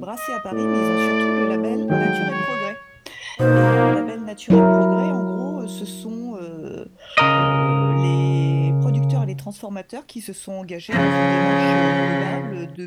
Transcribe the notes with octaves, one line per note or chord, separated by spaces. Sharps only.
D#5
A2 D5
D#3 F#3 G#3 G5
C#5
B2 A#3 D#4 C5
F#3 E4 A#4
C#3 A#4 D#5
C#3 F3